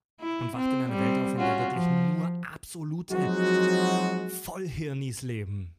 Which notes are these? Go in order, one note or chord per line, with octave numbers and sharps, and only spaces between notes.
E4
C4
G3 C4
C#4 F4 F#4
F3
F3 F#3 G#3 C4 D#4 F#4